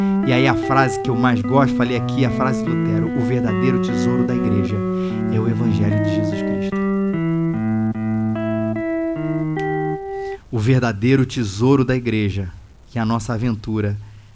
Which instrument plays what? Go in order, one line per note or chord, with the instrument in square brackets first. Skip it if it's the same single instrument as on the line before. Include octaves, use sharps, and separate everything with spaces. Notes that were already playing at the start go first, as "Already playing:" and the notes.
Already playing: [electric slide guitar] G3
E4
G4
B3
B3
B2
A3
E3
B3
F#3
B3
F#3
F#3
A2
E3
D#4
G3
G3
E3
A2
A2
E4
E4
D#3
G4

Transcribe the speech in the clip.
E aí a frase que eu mais gosto, falei aqui, a frase de Lutero: o verdadeiro tesouro da igreja é o Evangelho de Jesus Cristo. O verdadeiro tesouro da igreja que a nossa aventura